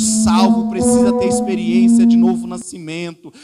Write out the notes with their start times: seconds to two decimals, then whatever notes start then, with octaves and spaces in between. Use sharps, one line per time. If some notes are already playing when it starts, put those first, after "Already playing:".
Already playing: A3
0.36 A#3
0.79 A#3 B3
1.21 A3
1.64 A#3